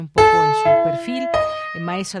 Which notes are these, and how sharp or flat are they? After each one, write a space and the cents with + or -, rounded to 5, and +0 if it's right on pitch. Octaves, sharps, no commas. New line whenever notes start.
A4 -25
E4 +35
D#5 -5